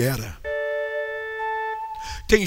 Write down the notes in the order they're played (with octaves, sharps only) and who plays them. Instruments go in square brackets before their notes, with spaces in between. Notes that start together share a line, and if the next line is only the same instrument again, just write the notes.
[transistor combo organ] A4 [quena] D5
[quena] A5